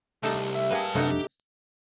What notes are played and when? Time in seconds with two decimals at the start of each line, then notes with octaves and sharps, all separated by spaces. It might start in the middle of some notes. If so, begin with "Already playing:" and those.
0.23 C2 A3 D#4 G4 A4
0.55 E5
0.70 G3 A#3 G#4 B4 A5
0.95 C3 A3 D4 D#4 F#4
1.10 G4